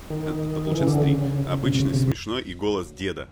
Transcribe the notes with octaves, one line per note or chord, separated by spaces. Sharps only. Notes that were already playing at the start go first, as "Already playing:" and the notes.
D#3
E3
C#3
D3
C#3
C3
C3
C#3
C3